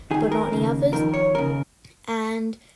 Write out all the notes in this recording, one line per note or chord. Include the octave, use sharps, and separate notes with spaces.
D#2 D#3 G#4
A#4
D#2 C#3
F2 D#3 A#4
C#5
D#2 C#3 A#4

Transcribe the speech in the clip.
but not any others. And